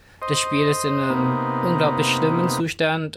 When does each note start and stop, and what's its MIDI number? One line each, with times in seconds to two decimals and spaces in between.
0.22 1.10 72
0.22 1.10 75
1.10 2.60 48
1.10 2.60 58
1.10 2.60 59
1.10 2.60 63